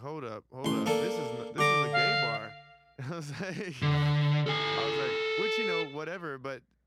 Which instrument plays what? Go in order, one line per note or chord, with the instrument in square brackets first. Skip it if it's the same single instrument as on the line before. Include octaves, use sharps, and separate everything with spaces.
[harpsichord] A1 C6
A#3 D4 A4
[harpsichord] D3 A#5 [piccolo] D6
[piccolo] F5
[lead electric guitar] D3
A4 G#5